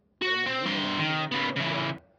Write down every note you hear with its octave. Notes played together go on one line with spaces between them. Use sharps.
F#4
C4
G2 C6
D#3
C#3 B3
C#3 E3